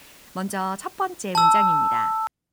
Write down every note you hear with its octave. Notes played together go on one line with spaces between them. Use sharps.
A5 E6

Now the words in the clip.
먼저 첫 번째 문장입니다.